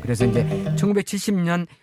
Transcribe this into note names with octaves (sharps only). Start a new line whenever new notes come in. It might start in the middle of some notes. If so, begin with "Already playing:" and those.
G2 G4 G5
D#3
G2
D#3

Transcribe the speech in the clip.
그래서 이제 1970년